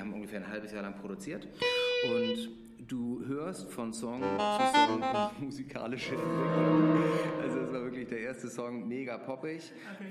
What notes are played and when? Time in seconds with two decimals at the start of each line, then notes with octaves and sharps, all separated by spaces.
1.62 B4
4.20 G2
4.38 G#3
4.58 C4
4.74 D4
4.87 A2
5.01 C4
5.14 G#3
6.04 D#3 E3 D#4 A#4 C5 C#5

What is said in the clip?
haben ungefähr ein halbes Jahr lang produziert und du hörst von Song zu Song unsere musikalische Entwicklung. also es war wirklich der erste Song mega poppig okay.